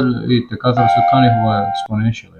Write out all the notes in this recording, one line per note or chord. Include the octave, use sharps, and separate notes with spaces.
F5 G5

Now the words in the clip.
ال- إيه، التكاثر السكاني هو اكسبوننشال